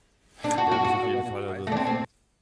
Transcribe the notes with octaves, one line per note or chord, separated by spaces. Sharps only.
D4
F#4
F#4
F#4
A3
D4
C4
C4